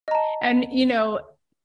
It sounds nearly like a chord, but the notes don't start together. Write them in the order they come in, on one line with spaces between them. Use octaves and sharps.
D#5 A#5 A5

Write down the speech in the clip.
And, you know,